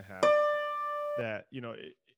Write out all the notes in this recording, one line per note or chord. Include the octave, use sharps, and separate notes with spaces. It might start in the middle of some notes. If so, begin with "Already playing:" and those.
D5